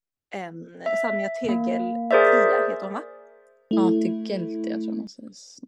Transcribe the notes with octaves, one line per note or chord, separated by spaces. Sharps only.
E5
A#3
G#4 A#4 C5 D5 E5
A3 E4